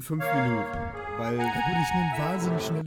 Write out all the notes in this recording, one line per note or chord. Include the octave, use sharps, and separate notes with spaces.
A#3 C#5 F5
A#3
G#4
F#5 G#5 A#5
D3 E4 E5 E6
F#2 A2 C3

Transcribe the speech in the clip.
fünf Minuten. Weil Ja gut, ich nehme wahnsinnig schnell